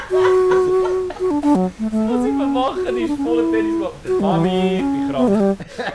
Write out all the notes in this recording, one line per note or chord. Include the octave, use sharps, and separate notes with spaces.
F#4
F#4
D4
D4
F#3
A3
A3
B3
C#4
F#4
F#4
E4
D4
C#4
E4
F#4
G3
E3
F#3
C#4
B3
G3
A3
G3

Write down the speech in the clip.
Das, was sie vermachen, ist voller Tennisball. Mami, ich bin krank.